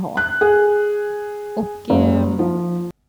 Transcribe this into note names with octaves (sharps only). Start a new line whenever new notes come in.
F#6
G#4
F#1
F3